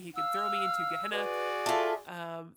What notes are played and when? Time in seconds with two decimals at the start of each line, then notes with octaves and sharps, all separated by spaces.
0.16 F5 E6
1.12 F#4 G#4 B4 D5
1.66 F4 A4 E5